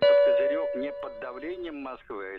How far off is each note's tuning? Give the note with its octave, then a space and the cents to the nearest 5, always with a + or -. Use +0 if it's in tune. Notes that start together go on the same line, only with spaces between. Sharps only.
B4 +0 D5 -45